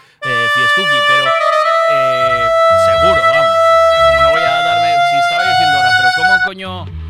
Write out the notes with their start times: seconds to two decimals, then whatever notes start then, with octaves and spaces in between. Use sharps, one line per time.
0.23 D5
1.26 E5
1.40 D#5
1.52 D#5
1.65 E5
2.29 E5
3.33 E5
4.36 F5
5.39 F#5